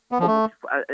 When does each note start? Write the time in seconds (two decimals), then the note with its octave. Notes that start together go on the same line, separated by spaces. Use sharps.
0.12 B3
0.20 F3
0.27 A3